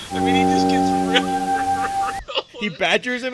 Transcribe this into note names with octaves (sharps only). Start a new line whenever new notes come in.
F#2 G5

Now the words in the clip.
I mean, he just gets real, real He badgers him?